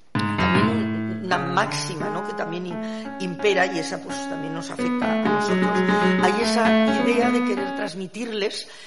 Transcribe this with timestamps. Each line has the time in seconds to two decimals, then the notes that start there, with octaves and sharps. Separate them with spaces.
0.15 G#2
0.38 F#2
0.55 G#2
0.62 A2
1.31 C#3
1.66 D3
2.00 G#3
2.71 A3
3.05 C#4
3.39 C#4
4.09 C#4
4.79 B3
5.02 A3
5.25 G#3
5.48 F#3
5.62 G#3
5.75 F#3
5.88 G#3
6.01 F#3
6.18 G#3
6.41 A3
6.65 A3
6.88 C#4
6.99 B3
7.11 A3
7.22 B3
7.57 C#4